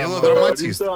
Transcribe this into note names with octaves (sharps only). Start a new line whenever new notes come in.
B4
C#5